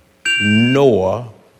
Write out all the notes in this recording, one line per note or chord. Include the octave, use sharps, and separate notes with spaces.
G6 D7 F7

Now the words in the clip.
Noah,